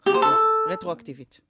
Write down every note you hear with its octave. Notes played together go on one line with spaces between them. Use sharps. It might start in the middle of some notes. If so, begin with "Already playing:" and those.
G4
C5
A4